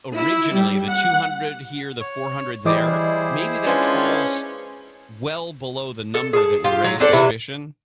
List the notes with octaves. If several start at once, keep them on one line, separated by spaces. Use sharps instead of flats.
E4
G3
F#5
C#5
E3 G3 E4 G#4 C5 D#5 D6
G#3 C#4 D4 F4 B4
A4
G#4 A5
F4 G4
F#3
C4 D4 A4
C3 E3 E4